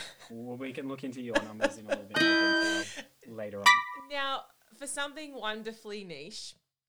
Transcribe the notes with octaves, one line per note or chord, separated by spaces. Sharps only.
E4 D#5 G6
B5 D6 A#6 B6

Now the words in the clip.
well, we can look into your numbers in a little bit more detail later on. Now, for something wonderfully niche,